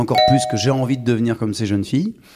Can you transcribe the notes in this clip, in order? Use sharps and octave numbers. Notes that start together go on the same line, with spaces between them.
D#5 F#5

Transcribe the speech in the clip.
encore plus que j'ai envie de devenir comme ces jeunes filles.